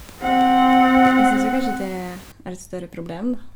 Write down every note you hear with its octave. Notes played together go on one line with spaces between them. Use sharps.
C4 F#5